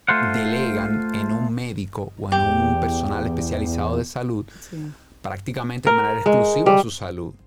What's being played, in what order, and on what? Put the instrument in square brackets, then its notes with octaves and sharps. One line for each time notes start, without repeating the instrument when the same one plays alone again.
[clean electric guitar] A3 F4 C5 F#5
[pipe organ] E2 [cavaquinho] G4
[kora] A#4
G#3
G3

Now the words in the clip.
delegan en un médico o en un personal especializado de salud Sí. Prácticamente de manera exclusiva su salud.